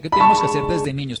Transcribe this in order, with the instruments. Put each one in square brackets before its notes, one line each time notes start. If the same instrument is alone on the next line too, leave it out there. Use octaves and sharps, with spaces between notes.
[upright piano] B5
[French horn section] G#3 D4 G#4 [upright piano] A5 C#6